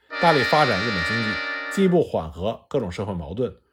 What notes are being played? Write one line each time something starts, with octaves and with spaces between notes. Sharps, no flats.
C#4 D4 F#4 A#4 D5 D#5